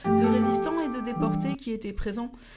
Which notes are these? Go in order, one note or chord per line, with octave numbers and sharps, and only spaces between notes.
G2 F3 A3 G4
A4
G4
E3 G3 D4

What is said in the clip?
de résistants et de déportés qui étaient présents.